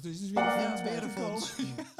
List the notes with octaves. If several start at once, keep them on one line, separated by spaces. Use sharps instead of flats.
A#3 D5 F#5